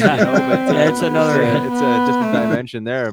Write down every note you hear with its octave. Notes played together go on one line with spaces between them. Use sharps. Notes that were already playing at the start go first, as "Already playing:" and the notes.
C4
B3
B3
A3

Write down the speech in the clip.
yeah. you know. But uh, Yeah, it's another- it's a, it's a different dimension there.